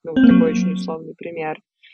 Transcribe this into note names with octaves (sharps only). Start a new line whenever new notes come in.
C4
A#3
F#3